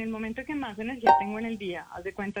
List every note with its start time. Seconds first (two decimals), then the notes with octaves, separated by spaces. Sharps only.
1.07 G5 A#5